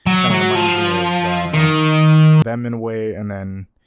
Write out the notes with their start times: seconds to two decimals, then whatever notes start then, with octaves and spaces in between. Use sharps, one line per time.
0.07 F#3
0.30 F#3
0.55 F3
1.54 D#3